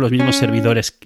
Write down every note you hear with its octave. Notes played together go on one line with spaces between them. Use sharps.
C#4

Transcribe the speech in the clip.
los mismos servidores.